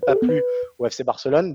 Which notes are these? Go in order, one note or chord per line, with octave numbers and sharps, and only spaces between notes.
B4
G4
A4
B3
B4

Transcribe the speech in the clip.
pas plu au FC Barcelone.